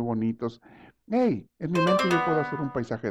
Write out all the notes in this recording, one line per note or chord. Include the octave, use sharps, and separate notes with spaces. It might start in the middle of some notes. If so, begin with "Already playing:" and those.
C5
D5
C4
B3